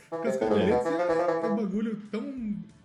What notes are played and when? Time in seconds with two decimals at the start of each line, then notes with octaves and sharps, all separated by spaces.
0.12 E3
0.26 C3
0.41 A2
0.50 G#2
0.60 A2
0.70 B2
0.85 E3
0.98 F3
1.09 E3
1.19 F3
1.28 E3
1.43 E3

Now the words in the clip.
Cascaveletes é. é um bagulho tão